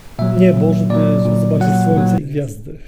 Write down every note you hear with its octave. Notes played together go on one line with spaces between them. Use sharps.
A#2 F#3 E5
A#2 F#3
A#2 F#3 D5
A#2 F#3
A#2 F#3 F#5
A#2 F#3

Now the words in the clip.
niebo, żeby, żeby zobaczyć Zobaczyć słońce i gwiazdy.